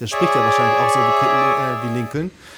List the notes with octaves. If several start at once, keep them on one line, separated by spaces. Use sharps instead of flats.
G#4 C#5 D5 E5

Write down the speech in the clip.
Der spricht ja wahrscheinlich auch so wie, äh, wie Lincoln.